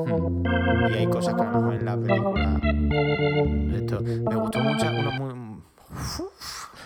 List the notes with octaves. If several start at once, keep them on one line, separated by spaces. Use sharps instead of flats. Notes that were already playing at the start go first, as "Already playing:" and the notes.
Already playing: E3
F2
A#3 C5
A#2
F3
A#3
A#2
A#2
G3 E5
D2 F5
D2 E5
D3 F5
D3
D2
A#2
A#2
A3
A3 G5
A#2